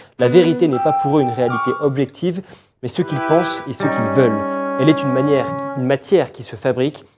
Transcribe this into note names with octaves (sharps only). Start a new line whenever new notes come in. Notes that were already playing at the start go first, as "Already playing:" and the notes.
B3 B4
G5 E6
C#6 D6 F6
E4 G4 B4
G3 C#4 D#4